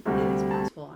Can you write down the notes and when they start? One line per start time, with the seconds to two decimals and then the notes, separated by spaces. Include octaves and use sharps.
0.05 D2 C3 G3
0.51 A5